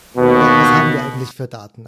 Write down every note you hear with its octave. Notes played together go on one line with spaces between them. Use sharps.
D#2 B2